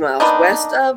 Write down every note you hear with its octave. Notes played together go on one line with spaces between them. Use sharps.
A#3 B3 D4 D#4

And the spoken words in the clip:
miles west of